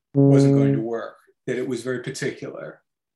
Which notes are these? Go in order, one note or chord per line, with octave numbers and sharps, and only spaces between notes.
C#3